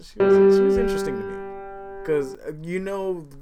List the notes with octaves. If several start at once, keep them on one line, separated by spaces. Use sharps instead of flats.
G3